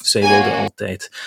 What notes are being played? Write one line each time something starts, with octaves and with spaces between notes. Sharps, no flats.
A#3 C#4 F#4 G#5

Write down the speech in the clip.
Zij wilde altijd